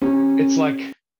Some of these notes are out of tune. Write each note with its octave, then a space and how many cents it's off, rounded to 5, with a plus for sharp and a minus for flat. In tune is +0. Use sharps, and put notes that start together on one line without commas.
C#4 -25 G4 +0